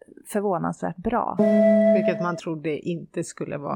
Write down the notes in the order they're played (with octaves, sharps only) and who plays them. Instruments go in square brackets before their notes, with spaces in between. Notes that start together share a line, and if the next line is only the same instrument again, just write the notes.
[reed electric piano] G#3 [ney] E5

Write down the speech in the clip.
förvånansvärt bra. Vilket man trodde inte skulle vara.